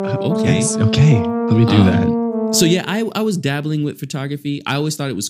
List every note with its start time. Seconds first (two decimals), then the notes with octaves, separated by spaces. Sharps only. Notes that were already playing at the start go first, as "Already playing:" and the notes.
Already playing: G3
0.29 A3
0.69 A3
1.10 A#3
2.31 A3